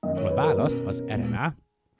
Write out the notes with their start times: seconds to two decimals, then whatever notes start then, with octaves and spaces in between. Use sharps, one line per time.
0.03 F#2 D#3 A#3 D#5
0.17 C#5
0.30 B4
0.44 A#4
0.58 B2 A#3 C#4
1.11 A#2 G#3 B3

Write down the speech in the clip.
A válasz az RNA,